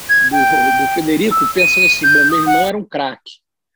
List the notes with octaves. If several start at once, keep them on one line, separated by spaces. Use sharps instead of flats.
G#6
G5
E6
D#7
G6
D#6
F#5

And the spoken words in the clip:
do, do Federico pensando assim: bom, meu irmão era um craque